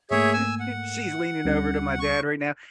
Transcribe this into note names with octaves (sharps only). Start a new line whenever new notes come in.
G#2 A3 A#3 G#4 C#5 E5
G#5 E6
F#5
D2 G3 C#4
C#6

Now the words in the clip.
She's leaning over to my dad right now.